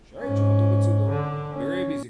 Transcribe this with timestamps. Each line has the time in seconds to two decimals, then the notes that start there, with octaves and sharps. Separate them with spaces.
0.20 G#2 C#4
1.10 D3
1.52 C#4